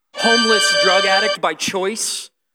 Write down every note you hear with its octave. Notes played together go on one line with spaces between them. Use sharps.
D5 G6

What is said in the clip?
homeless drug addict by choice,